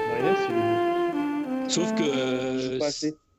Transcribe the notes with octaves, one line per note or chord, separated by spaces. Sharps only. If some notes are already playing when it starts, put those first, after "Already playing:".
Already playing: A4
G4
F4
D4
C4
A3
C4